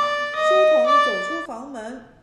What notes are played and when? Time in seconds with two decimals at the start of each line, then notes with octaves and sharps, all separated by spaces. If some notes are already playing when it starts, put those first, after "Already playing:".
Already playing: D5
0.35 D#5
0.87 D5